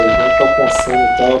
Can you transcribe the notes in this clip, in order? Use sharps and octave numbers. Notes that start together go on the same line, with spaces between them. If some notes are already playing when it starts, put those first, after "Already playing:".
Already playing: E5
F#5